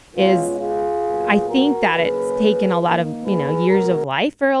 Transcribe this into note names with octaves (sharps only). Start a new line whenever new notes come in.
B2 G#3 B3 C#4 F4
F4 G#4
A#2 F#3 B3
F#4 A#4
C#3 F#3 A#3 G#4 B4
D#3 A#3
G#4 B4
B2 G#3 B3 F#4 A#4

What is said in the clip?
Is I think that it's taken a lot of you know years of life for a